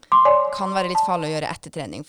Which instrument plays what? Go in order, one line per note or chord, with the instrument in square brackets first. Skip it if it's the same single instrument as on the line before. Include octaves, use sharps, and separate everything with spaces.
[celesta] C6 [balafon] D6
[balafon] C#5 D5 G#5
A5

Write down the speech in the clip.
kan være litt farlig å gjøre etter trening, f.eks.